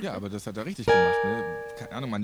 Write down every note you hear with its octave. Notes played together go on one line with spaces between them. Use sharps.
A#4 D5 G#5